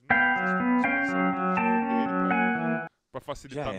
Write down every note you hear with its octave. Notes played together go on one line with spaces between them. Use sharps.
B3 F5 G5
F#3
B3
C#4 F5 G5
F#3
F#3
A#3 G5 A5
C#4
F#3
A#3 F#5 G#5
E3